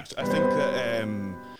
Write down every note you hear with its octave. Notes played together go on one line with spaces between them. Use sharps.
B2 G3 C4 B4
C5
B3 B4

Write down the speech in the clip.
weeks. I think that um,